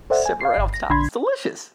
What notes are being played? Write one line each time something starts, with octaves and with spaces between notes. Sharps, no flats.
A4 C5 D5 E5 F#5
G#5
F5 C7
G1
A#6
A#1 D3 D4 B5 C6 G#6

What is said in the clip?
You sip it right off the top. It's delicious.